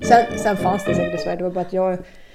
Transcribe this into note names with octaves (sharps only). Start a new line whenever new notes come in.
F2 D3 G#3 D5
F2 D3 G#3
F2 C3 F3 G#3
F2 C3 F3 G#3 D#5
D3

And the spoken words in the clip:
Sen, sen fanns det säkert i Sverige, det var bara att jag